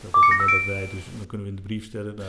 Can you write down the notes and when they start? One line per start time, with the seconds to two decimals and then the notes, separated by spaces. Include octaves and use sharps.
0.14 D6
0.23 C#7
0.31 A#6
0.40 E6
0.48 D7